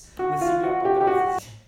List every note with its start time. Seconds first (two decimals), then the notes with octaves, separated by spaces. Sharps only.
0.19 F#4
0.41 F4
0.63 F#4
0.85 G4
1.01 G4
1.07 F#4